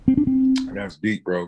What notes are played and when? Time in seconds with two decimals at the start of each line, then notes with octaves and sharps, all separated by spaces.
0.08 C4
0.17 D4
0.27 C4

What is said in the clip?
That's deep, bro.